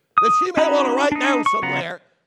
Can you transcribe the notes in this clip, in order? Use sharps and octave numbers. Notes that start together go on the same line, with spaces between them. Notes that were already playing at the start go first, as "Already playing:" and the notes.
D#6
C#4 D#4 F#4 A#5 B5
D4 D#4
C#6
C#3 B3 F4 F#5 A#5